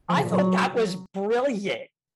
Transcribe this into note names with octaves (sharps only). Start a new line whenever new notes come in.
F3
C#3
A#2
F#3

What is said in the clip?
I thought that was brilliant.